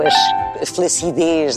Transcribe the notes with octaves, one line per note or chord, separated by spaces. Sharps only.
F#5 G5 A5